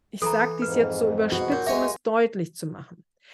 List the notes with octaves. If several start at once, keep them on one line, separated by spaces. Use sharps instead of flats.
E3 A4 A#5
F2 G#2 B4
B2 F#4
A#2 C#5
G#3 G4 C#5 E5 G#5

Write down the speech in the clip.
Ich sage dies jetzt so überspitzt, um es deutlich zu machen.